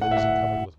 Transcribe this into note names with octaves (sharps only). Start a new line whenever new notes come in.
A2 F#5
E5
F#5